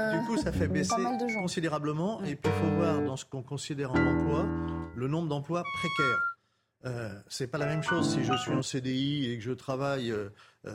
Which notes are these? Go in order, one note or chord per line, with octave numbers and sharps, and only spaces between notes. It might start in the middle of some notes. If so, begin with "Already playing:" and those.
A#5
C2
F#2
F#3
D6
G5
C#7
G2 D3 A#4
E2 D4 F6 B6
C#6
F6
G#4 E5
A#5 C6 D6 F#6
A1 A2 D3 E3
F#5 D#6 F7
A#2 D#3 C4